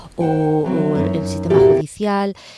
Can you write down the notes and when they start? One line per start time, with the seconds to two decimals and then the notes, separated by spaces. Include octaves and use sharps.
0.21 C5 F#5 G5
0.64 E3 F#3 C4
0.95 F#2 D#4
1.50 A#2 C4 E4 F#4 G4 A4